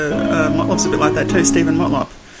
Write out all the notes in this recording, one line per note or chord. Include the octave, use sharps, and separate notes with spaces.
A2 G#3 C#4 E4 E5
C#5
D#5
A2 G#3 D#4 G#4
F#4
F#4
A2 G#3 C#4 G#4